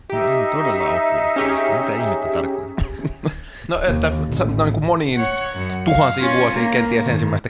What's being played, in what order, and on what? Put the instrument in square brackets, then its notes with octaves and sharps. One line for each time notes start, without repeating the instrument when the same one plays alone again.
[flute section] D#4 E5 [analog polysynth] G4
[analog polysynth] C#4 G4 G#4
[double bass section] D#2
A1
[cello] C#5 F#5
F#2
F5
C#4 F4
A#3
G2 D#3